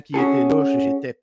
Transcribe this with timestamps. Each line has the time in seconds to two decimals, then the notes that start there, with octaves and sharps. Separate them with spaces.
0.14 C#4 F#4 G#4 A4